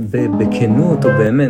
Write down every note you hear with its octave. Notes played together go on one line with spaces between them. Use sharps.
D4
G#3
B3
G#3
C#3
C5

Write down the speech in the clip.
בכנות, או באמת,